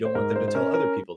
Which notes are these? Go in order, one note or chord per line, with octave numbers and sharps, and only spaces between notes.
C5
G#2 A#4
C5
C5
C#4 A#4
A#4